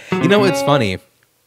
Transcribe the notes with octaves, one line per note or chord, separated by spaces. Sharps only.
F#3
C3
G3
C3
C#4